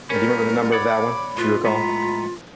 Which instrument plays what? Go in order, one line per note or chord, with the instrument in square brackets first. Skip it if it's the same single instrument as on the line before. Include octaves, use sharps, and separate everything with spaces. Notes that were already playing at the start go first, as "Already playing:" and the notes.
[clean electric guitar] G3 C#4 [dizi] A#4 [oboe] B5
[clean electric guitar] C#5 D5 F#5 [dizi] B5 [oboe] D6
[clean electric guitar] A2 [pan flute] F4 [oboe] B4
[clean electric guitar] A2 G#3 B3 [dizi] A#5 [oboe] B5